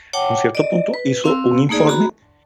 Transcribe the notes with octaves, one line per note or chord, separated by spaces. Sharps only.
C#5 F#5 G5 A5 D6
D5 D#5
B4
C4 F5 C6 E6
A3 A#3 D#4 G#4 D5
F#4 A#5 B5